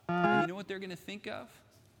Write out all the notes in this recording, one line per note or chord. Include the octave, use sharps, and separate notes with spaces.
F3
G#3 F4